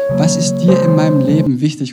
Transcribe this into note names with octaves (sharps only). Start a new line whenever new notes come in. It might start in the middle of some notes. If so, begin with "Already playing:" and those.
Already playing: C#5
C#3 F#3 A#3
C#3 G#3 C5
C#3 F3 G#3